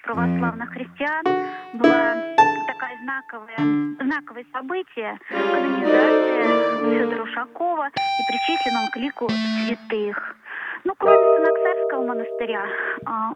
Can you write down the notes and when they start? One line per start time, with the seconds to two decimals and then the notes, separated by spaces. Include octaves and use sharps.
0.14 F2
1.26 F#4
1.84 E4
2.38 A5
3.58 D3
5.31 G3 G#3 C#4 F4
5.84 D#4 F#4 A4 C5 D5
6.41 D#3 A#3 E4 D5
6.80 D3 A#3 D4
7.97 G5
9.29 A3
11.04 G4 A#4 D#5 E5 D#6